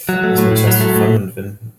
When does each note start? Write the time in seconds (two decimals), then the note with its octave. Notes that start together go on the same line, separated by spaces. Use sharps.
0.09 F#3
0.23 A3
0.38 A2
0.51 A2
0.67 F#3
0.81 A3
0.96 A2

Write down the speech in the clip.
das mit Just for Fun und wenn,